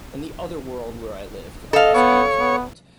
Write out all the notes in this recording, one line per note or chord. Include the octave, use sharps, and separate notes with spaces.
A4 D#5 F5
B3 C#5
B3